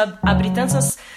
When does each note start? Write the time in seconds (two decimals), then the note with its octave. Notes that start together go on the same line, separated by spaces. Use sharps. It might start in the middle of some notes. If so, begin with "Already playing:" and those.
0.23 D#2 C#3 F#3
0.71 C#3